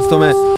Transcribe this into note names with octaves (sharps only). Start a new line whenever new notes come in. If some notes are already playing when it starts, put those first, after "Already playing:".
Already playing: G4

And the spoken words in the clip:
זאת אומרת,